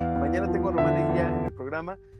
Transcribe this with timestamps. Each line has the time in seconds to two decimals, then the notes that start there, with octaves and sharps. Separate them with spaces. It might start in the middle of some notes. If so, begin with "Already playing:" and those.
Already playing: E2 F5
0.16 E2
0.47 F3
0.78 D3 E5
1.09 E2